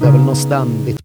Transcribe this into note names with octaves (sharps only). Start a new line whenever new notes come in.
C#3 B3 D#4